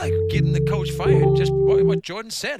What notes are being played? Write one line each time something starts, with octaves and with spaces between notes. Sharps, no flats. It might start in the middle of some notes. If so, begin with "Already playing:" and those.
Already playing: F#2 E3 A4
C#2 C#3 E3
C#2 C#3 E3 G4
A4
G4
E3